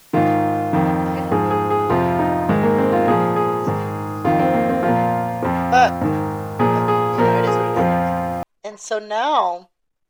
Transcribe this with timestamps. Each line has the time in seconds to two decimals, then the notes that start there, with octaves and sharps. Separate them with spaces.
0.13 G#2 D#3 F4
0.73 F2 D#3
1.31 G#2 F3 G#4
1.51 G#4
1.70 G#4
1.90 F2 C3 F3 F4
2.19 D#4
2.49 G#2 D#3 G#3
2.63 A#3
2.78 C4
2.92 F4
3.07 A#2 F3 G#4
3.36 G#4
3.67 G#2 D#3
4.25 F2 D#3 F4
4.39 C4
4.54 A#3
4.69 C4
4.83 F3 F4
4.88 A#2
5.43 F2 F3
6.01 G#2 D#3
6.59 A#2 F3 G#4
6.88 G#4
7.18 A#2 F3 A#4
7.47 G#4
7.76 F2 F3 F4